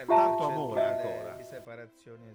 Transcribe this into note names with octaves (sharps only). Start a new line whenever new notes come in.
F4 G4 E5 A5 A#5
F#4 D#5 E5